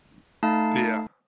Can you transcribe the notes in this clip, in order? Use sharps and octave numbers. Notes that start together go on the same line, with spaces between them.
A3 D#4 F5 A5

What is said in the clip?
yeah,